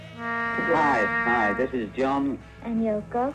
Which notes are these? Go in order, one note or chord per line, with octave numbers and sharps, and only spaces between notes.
A#3